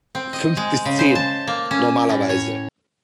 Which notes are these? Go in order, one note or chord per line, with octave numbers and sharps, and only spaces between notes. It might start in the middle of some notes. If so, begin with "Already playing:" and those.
C4
D#5
G#3
C#3
C5
A5
A#3
C#4
A2
C#5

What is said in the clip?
fünf bis zehn normalerweise